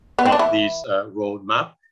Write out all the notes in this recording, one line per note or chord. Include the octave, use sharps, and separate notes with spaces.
B3
C4
D4
E3 E4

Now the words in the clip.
of this uh, roadmap.